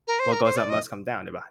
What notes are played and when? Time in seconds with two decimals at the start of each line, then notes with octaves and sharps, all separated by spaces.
0.07 A#4
0.19 C5
0.32 A#4
0.44 C5
0.57 D5
0.70 D#5